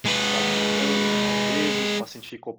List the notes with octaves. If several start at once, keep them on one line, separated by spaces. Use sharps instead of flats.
G#3 B4